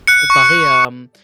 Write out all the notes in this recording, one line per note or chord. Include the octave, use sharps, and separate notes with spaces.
F#6 C#7
C#6